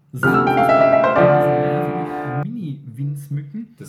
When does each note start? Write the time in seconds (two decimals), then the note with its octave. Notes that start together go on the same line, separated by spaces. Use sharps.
0.23 D2 C3 F3 F6
0.34 E6
0.47 G5
0.57 F5
0.69 E5
0.81 E5
0.93 E5
1.04 C5
1.16 D2 D3 F3 D5